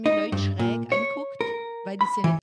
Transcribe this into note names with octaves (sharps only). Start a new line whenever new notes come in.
D#4
G2
A#2
C#5
A#4
B5
E3